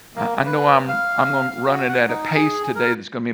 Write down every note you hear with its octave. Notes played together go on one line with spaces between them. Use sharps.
A#3
B4
F5
F5
F#4
F#5
D#4
G#4
A#4